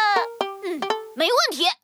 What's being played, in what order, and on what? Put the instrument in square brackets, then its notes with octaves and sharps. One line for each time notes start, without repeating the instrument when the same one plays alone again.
[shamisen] A#4
G4
G4
A4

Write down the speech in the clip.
嗯，没问题，